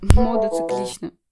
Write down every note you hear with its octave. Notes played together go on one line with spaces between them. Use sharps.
B3
A3
E3
B2